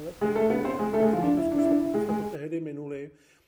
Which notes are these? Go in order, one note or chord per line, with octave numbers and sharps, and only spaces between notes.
G#3 G#4
A3 A4
B3 B4
C4 C5
G#3 G#4
A3 A4
G#3 G#4
F3 F4
D4
E4
D4
E4
D4
E4
G#3 G#4
G#3 G#4